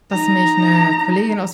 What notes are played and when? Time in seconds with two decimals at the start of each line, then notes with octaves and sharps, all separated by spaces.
0.11 D#4 A#5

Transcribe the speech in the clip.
dass mich eine Kollegin aus